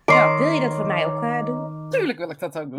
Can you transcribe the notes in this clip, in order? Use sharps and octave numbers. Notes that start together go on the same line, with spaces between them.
D#3 C#5 D#5 A#5 C6 D6 C7 D7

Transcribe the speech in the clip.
Ja. Wil je dat voor mij ook eh, doen? Tuurlijk wil ik dat ook doen.